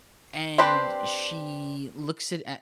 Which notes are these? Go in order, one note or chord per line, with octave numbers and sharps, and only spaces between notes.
C4 D4 G4 B4 C5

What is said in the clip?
and she looks at